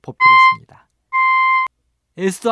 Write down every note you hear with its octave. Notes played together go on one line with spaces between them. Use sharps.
C6
C6